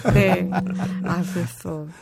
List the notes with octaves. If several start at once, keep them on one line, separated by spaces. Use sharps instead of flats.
E3 F#3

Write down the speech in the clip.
네. 아, 그랬어.